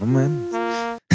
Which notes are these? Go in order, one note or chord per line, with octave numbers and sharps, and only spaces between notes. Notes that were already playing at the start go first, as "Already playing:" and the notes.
F4
A#3